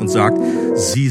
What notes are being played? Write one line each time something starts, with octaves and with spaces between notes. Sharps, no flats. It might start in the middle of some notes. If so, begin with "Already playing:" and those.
Already playing: F#3
E4
E4
B3
A#4
C5